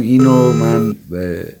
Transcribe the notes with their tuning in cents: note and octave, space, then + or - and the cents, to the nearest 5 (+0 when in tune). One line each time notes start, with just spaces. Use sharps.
D#3 +0 G#4 +5 E6 -20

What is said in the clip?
اینو من